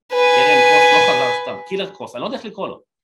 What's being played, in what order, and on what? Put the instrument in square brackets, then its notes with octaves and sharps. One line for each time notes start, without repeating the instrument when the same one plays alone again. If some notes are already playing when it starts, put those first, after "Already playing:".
[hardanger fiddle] B4 G#5